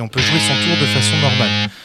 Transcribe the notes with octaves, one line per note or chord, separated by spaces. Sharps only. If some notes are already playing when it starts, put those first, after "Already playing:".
D#2 G#2